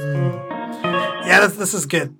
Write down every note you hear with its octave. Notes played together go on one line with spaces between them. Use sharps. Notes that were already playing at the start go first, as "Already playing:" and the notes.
Already playing: C#5
F3
A#3 D#4
F3 D#5
C#5
D#5
A#3 D#4